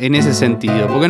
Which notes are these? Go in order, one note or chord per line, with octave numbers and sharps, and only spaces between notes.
G#2 A3 F#4
C3 B4 C5 D#5 F5
F#4 G4 C5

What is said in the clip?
en ese sentido. ¿Por qué